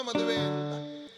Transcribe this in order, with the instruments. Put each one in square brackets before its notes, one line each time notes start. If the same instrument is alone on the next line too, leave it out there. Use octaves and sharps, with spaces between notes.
[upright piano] F#3 [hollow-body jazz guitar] D4
[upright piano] D3